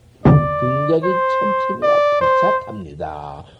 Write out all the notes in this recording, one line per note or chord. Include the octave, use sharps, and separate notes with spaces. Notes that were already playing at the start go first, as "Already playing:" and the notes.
D5
C5
D5
C5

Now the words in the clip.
등격이 첨침이나 불사탑니다.